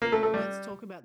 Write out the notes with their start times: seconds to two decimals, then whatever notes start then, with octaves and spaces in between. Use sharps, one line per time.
0.02 A#3
0.12 A3
0.23 A3
0.34 G3